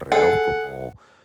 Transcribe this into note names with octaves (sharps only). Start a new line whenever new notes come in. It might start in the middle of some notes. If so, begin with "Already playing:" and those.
G#4 A4 F#5